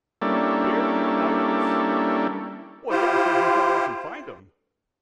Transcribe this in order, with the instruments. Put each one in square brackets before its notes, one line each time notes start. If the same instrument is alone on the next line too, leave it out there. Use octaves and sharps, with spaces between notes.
[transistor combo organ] G3 A#3 C#4 D4 E4 A4
[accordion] E4 F4 G4 C5